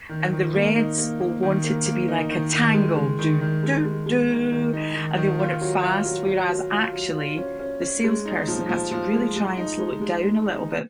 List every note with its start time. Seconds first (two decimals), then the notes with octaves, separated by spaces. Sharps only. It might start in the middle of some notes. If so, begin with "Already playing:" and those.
0.09 D#3
0.32 D#3
0.54 A#3
0.75 D#4
0.98 A#3
1.21 A#3
1.43 D#3
1.64 A#3
1.86 A#3
2.08 D#4
2.30 D#3
2.53 D#3
2.74 G#3
2.96 G#3
3.19 D#3
3.41 D#3
3.63 G#3
3.85 G#3
4.06 G#3
4.29 D#3
4.51 D#3
4.73 D#4
4.95 D#3
5.17 D#3
5.39 F4
5.61 F#3
5.82 F4
6.06 F#3
6.27 F#3
6.49 F#3
6.71 F4
6.93 F#3
7.15 F4
7.37 C#4
7.59 C#4
7.81 C#4
8.04 G#3
8.26 D#4
8.48 F3
8.69 F3
8.91 F3
9.13 G#3
9.36 G#3
9.57 D#4
9.79 G#3
10.01 G#3
10.23 G#3
10.46 D#4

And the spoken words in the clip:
and the Reds will want it to be like a tango, do, do, do, and they want it fast. Whereas actually the salesperson has to really try and slow it down a little bit,